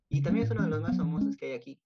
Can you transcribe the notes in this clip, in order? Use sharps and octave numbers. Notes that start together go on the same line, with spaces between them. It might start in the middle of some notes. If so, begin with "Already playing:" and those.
C#3
F#3 A3 C#4
A2
E3 G#3 C#4
A2
F#3 B3
E3
G#3 C#4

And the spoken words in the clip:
Y también es uno de los más famosos que hay aquí.